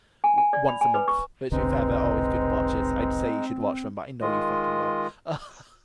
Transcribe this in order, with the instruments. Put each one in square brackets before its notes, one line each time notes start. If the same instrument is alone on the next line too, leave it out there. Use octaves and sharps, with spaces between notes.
[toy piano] G#5
G#5
D5
B5
G#5
B4
C#6
[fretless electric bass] F1 B1 D3 [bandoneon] G#3 D#4 [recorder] C4 [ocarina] B4
[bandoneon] D#3 G#3 F4 D#5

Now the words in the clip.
once a month. Which to be fair, they're always good watches. I'd say you should watch them, but I know you fucking won't.